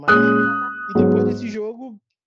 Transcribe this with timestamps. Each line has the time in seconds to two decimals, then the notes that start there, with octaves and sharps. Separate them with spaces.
0.08 A#2 G#3 C#4 D#6 F#6
0.95 G#2 F#3 B3